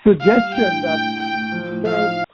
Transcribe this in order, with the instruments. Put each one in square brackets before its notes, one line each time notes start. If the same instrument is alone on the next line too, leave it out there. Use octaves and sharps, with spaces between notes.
[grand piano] G3 [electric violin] F5
[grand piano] G3
[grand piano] A2 [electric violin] G5
[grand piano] D4
[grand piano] A2 [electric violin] G5
[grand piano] A2
[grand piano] A2 [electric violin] G5
[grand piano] A2
F3
A2
[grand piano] F3 [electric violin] F5
[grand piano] D#4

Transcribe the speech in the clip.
suggestion that third